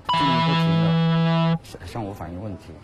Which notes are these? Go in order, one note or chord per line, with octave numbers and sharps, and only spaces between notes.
E3 B5